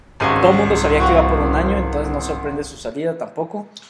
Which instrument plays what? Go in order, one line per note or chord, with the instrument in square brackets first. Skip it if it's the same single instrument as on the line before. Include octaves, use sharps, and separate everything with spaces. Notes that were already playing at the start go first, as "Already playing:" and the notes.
[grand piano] G#1 C#2 D#7 [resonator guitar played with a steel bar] G3 G#3 F#4
[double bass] C2
[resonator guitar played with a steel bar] A#3 C4 F#4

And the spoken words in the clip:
Todo el mundo sabía que iba por un año, entonces no sorprende su salida tampoco.